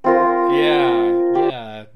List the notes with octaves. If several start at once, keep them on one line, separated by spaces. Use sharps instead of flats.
C4 F4 A#4
G4